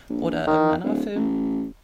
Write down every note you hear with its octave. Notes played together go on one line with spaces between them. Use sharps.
A#1
D#3
D1
A1